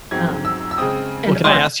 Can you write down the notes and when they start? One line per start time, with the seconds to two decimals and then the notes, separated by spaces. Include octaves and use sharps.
0.11 G#2 F#3 C4 G#6
0.45 E6
0.71 E6
0.78 C#3 G#3 C4 D#6
1.45 E3 A3 C4 C6